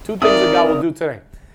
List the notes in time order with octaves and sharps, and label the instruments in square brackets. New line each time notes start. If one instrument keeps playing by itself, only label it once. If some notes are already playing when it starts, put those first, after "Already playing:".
[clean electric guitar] C3 D#3 [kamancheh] A#4 [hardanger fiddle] D5 [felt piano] E5 D#6